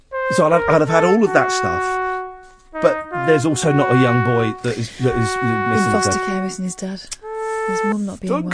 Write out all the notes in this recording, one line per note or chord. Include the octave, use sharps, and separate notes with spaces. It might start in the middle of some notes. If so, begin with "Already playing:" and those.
C5
A#4
A4
F#4
D#4
F4
F#4
F#4
A4